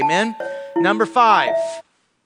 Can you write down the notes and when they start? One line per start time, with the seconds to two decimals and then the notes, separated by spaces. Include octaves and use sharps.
0.02 A5
0.40 C#5
0.76 E4
1.30 A#5
1.47 E5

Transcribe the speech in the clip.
Amen? Number five.